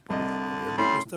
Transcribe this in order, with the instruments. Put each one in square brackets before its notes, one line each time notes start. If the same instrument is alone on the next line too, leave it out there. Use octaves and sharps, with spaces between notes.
[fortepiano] C2 D#5 [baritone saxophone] D3
[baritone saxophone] G3 [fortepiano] A3 C#4 E4 [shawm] C6